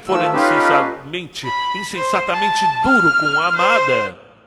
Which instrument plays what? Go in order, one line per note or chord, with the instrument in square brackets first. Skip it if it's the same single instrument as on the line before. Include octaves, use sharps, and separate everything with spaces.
[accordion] D#3 F3 A3 E6
A3 C#4 D#4 F4 G4 B4
[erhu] B5
C5
A5
F6
C5